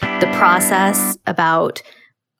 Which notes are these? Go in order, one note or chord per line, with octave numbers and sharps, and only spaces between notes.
G3 B3 D4 E4 G4